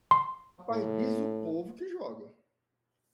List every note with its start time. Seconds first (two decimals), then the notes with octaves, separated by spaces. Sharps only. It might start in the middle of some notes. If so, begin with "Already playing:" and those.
0.11 C6
0.70 A2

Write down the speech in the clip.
Rapaz, diz o povo que joga.